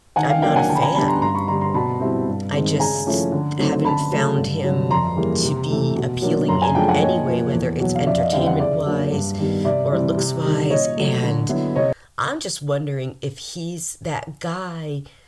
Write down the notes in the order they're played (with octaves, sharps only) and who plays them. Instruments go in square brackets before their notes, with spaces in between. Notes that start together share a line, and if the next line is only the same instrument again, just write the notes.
[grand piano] D#3 [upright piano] F#5 G#5
[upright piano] F5 G5
[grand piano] F#3 A#3 D4 [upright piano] F5 G5
[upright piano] F#5 G#5
[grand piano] D3 [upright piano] G5 A5
[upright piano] B5
G#5 A#5
[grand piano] G3 B3 D4 [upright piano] A5 B5
[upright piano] A#5 C6
[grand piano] G2 [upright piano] A#5 C6
[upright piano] B5 C#6
[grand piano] D3 G3 [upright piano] A#5 C6
[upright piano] A#5 C6
[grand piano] B2 [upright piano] A5 B5
[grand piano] G3 C4 E4
G2
D#3 G#3 C4
[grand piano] C#3 [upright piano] G#5 A#5
[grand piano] F3 A3 C#4 E4
D3
F#3 A3 C4 D#4
[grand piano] D3 [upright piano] A5 B5
[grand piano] F#3 A3
G2
D3 F#3
[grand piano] F2 [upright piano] A#5 C6
[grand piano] C#3 E3 G3 A#3
C3
E3 A3
B2
F#3 A#3 D4
[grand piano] F#2 [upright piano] A#5 C6
[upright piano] G#5 A#5
[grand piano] C#3 F3 A3 D4 [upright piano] G5 A5
[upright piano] F#5 G#5
[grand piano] A#2 [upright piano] C#5 D#5
[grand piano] F3 A#3
E2
B2 F#3
[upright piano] F5
[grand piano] F2 [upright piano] D5 E5
[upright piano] D#5 F5
[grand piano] D3 G3 C4 E4 [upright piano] F5 G5
[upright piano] E5 F#5
[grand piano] C#3 [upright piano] D5 E5
[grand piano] F#3 A#3 D4
G2
D#3 G3 B3
[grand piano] C3 [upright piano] D5 E5
[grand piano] E3 G3 C4 E4
C3
D#3 G3
[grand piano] A#2 [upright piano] C#5 D#5
[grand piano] F#3 A3
D3
F#3 B3 E4
[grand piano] C3 [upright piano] C#5 D#5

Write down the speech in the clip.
I'm not a fan. I just haven't found him to be appealing in any way, whether it's entertainment wise or looks wise. And I'm just wondering if he's that guy